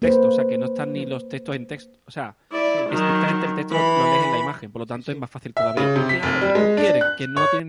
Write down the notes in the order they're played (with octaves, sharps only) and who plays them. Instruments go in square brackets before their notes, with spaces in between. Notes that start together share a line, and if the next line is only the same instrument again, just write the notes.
[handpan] A#3 B4 C5
[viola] E4 D5
D#3 F#3
E3 B5
[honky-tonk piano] E5
C#3
C3
B6
F1
G3
G#3
D4
F#6
C#5